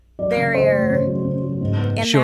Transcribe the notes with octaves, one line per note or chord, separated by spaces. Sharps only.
F#3 D5
C#3
C#3 C5
A3
C#3 C#5
F#3
C#3
F#3
G#2
B3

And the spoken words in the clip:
barrier in Sure.